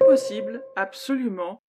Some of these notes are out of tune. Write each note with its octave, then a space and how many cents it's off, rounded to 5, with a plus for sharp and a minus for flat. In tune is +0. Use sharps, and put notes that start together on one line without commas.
C5 +35